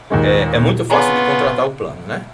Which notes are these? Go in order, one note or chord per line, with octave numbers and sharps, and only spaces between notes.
D#2 A#2 G#3
B3 F4 G#4 C#5 A#5